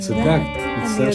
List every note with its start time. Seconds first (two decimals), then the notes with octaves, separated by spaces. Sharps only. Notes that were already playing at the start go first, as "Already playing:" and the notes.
0.11 C#2 C#3 A3 D4 C#5
0.55 E2 C#4 G4 C5